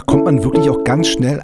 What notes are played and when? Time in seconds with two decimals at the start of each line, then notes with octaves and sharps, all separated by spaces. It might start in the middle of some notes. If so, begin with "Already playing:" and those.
0.08 C#4 E4 A4
0.54 C#4 E4 A4
0.99 C#4 E4 A4